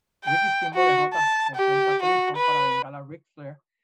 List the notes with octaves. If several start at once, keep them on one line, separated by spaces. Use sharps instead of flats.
G5
F#4
A5
G4
F#4
B4